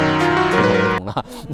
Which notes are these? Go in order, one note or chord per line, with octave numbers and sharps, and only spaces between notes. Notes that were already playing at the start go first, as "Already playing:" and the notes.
Already playing: F#2 D#3 F#3 D#4
F4
F#4
F#3 A#4
G#2
B4
A#4